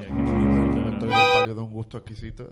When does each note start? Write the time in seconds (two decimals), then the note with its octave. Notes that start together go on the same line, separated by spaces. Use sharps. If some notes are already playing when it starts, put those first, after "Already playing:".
0.11 C#2 A#2
1.10 B4 G5 D#6